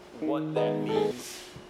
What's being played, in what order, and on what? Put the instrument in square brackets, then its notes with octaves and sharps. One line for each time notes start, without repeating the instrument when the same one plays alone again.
[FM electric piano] D#3
G#3 B3 D#4
[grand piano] A4
G#4